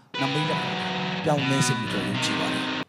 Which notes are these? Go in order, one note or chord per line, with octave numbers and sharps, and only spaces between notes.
B4 G5
E3 F#3
B2
B1
C3 D#3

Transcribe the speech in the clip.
နမိတ်လက္ခဏာနဲ့ပြောင်းလဲစေမလို့ကျွန်တော်ယုံကြည်ပါတယ်